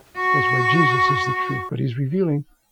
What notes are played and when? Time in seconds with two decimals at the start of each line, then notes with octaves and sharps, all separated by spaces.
0.16 F#4 C#6